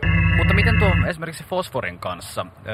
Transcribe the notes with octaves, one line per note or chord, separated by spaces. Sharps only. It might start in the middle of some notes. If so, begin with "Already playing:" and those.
B1 F#2 A2 E3 F3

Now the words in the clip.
mutta miten tuo esimerkiksi fosforin kanssa,